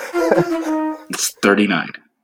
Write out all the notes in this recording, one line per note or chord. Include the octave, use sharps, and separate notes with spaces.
F4
E4
F4
E4
D#4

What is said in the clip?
It's 39.